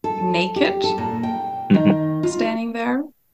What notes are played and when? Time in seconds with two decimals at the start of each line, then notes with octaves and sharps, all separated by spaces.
0.04 A4
0.56 G4
0.84 A4
0.98 A#2
1.23 G5
1.74 D#3
2.23 F4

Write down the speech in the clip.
naked Mhm. standing there.